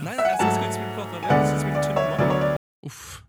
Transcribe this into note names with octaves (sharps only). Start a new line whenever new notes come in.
E5
F#5
G#5
G#2 F#3 A3 F#5 A5
G#5
D2 D3 G#3 B3 D5 F#5
D5
C#5 E5
D2 D3 F#3 B3 D5
C#5
D5